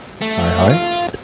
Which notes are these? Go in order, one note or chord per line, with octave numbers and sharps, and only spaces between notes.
A3
F4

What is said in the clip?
Hay hay.